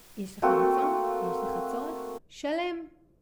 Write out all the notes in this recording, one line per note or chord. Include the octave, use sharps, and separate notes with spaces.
A3 A#3 C4 F#4